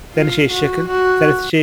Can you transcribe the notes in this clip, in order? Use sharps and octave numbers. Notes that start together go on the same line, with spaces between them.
F4
F#4
F#4